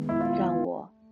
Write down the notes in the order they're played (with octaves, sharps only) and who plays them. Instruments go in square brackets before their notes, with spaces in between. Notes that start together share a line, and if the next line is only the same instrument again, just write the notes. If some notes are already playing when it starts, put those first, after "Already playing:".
Already playing: [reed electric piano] D#3 G#3 B3
[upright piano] E4
F4